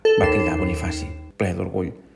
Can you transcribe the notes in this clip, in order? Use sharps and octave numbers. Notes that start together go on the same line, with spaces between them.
A4
D#2 C7 E7